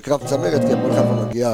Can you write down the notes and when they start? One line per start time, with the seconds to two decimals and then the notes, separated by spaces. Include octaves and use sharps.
0.21 B2 D#3
0.52 A#2 D#3 A#3 C5 F5
0.69 F3 B3 C4 D#4
0.89 G2 A#2 G#3 F#4 A4 D5